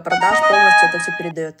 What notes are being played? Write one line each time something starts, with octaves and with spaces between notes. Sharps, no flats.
F#5
A#5
D#5
D#5
G#5